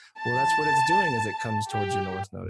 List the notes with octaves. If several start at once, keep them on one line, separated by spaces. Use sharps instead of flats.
A5
G4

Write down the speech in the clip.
Well, that's what it's doing as it comes towards your north node.